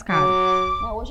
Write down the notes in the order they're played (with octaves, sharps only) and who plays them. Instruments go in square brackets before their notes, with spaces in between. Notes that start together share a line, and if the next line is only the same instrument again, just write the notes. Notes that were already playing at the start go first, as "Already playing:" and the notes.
[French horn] F#3 [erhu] D6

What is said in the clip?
caro. né? Hoje